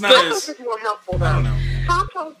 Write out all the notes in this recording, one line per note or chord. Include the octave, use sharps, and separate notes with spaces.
F1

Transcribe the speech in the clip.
not Compost as is more helpful, though. I don't know. Compost